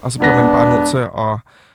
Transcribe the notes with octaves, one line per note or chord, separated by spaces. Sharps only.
E1 B3 D4 A#6